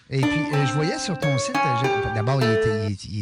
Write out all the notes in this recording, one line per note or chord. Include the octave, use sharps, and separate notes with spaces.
D4
C4
C#5
C#4
G4
A3